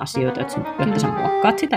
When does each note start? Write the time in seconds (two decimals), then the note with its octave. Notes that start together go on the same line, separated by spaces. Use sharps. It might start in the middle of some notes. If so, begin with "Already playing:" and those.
0.14 A#3
0.27 B3
0.40 C#4
0.53 D4
0.65 D#4
0.78 F4
0.91 A4
1.03 G#4
1.16 G4